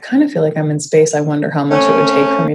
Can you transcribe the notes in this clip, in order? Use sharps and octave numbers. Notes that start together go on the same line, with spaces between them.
A3 C4 C#4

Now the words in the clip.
kind of feel like I'm in space. I wonder how much it would take for me